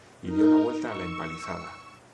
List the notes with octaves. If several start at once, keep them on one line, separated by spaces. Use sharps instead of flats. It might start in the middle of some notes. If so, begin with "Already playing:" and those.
D#4 A#4
C#6 E6